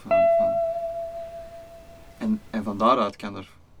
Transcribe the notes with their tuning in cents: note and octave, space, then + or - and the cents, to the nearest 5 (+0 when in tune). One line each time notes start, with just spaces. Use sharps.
E5 +30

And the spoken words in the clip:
Van, van en, en van daaruit kan er